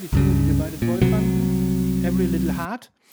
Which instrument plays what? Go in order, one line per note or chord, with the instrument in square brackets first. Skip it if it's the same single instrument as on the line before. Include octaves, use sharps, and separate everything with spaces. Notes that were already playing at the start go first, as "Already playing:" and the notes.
[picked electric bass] C#2 G2 C#3
A#2
C2 C3 F#3